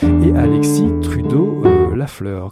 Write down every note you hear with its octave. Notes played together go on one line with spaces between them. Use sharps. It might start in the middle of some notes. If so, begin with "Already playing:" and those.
E2 D4
D3 G#3
E2
D3 G#3
E2 F#4